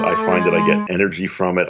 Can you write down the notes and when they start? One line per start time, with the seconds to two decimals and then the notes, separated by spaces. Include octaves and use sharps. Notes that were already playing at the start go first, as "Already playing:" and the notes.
Already playing: A3
0.32 G#3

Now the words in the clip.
I find that I get energy from it.